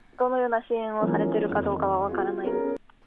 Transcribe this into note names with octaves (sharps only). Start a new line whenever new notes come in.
E3 F3 G#3 A#3 B3 C#4
F2 D#3
B3 F4 F#4 G#4
B3 C#4 G#4 A#4